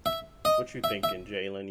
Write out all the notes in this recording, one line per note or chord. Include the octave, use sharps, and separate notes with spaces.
E5
D#5
E5
E5